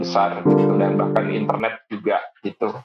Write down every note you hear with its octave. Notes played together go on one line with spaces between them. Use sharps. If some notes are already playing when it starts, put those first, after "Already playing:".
Already playing: F3 C4 F4 C5
D3 G3 D4 F4 A#4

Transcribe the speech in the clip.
besar gitu dan bahkan internet juga gitu.